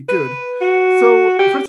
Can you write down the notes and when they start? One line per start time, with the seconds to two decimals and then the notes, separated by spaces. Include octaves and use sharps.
0.09 B4
0.61 F#4
1.39 G4